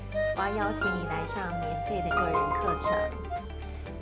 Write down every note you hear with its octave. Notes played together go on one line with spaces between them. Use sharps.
D#5
F4
D#4
F4 F6
G#4
A#4
F5
F6
D#6
C6
C6
D#6
D#5 C6
F5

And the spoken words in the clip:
我要邀请你来上免费的个人课程，